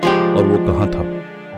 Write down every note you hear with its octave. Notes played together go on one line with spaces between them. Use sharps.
F3 G#3 G4